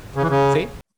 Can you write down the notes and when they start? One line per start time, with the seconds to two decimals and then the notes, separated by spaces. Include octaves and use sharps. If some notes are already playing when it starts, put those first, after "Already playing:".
0.16 C#3
0.23 E3
0.30 C#3